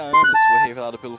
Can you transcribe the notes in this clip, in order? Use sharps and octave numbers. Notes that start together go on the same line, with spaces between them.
C6
F#6
A5